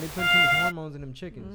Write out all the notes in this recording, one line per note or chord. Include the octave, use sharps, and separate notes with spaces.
F5